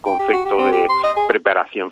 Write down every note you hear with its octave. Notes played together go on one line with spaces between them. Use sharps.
G5
G4
F#4
G4
C4
G4
C6
D#5
G#4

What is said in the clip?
concepto de preparación